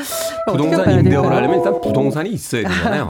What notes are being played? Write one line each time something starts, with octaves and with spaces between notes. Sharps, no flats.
E5
C#4 E4 A#4
G2 C3 D#3 F#3
F#4 G#4
F4 B4
G#3 C#4 E4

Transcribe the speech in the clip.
부동산 임대업을 될까요? 하려면 일단 부동산이 있어야 되잖아요.